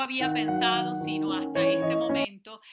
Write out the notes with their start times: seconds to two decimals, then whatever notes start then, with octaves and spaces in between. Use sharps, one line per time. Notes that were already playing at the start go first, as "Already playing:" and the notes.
0.20 D#3 F#5
0.48 F#3 F#5
0.61 F#5
0.74 D#3
1.01 D#3
1.27 C#4
1.55 E3 C#5
1.82 E3 D#5
2.09 C#4